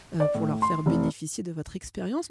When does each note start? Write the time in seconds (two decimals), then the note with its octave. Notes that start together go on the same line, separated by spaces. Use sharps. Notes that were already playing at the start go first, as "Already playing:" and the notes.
0.20 D5
0.34 A2
0.62 C6
0.86 F1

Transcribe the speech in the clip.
pour leur faire bénéficier de votre expérience.